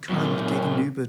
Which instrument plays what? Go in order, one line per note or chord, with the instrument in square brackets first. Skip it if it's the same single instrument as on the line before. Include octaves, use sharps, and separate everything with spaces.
[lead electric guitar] F#2 A#2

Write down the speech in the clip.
könnt gegenüber